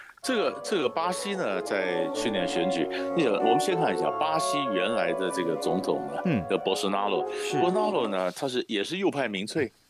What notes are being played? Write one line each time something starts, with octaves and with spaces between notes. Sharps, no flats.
G#2 C#5 F5
F5
B4 D5
G#3 B3
A4 C#5
G#2
A4 C#5
G#3 B3 G#4 B4
F4 G#4
A2 F4 G#4
D4
F#3 B3 D4
C#4
A2 D4
C#4 F4
F#3 B3
C#4 F4
F#2
C#4
D3 F3 B3
D4
F#2 D4 F#4
D3 F3 B3 F#4 A4
F#4 A4
A2 C#5 F5
F#3 A3
A2 C#5 F5
C#5 F5
F#3 A3
B4 D5
C#3 B4 D5
B4 D5
F4
G#3 B3 D4 F#4
C#4 F4
C#3 D4 F#4
F5
B4 D5
G#3 B3 C#5 F5
C#5 F5
G#2 D5 F#5
F4 G#4
G#3 B3 F4 G#4
F#4 A4
F#4
G#2 F4 G#4
G#3 B3 D4 F#4
B2 D4
C#4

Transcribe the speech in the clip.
这个这个巴西呢，在去年选举，我们先看一下巴西原来的这个总统呢，嗯，叫博索纳罗，博索纳罗呢，他是也是右派民粹，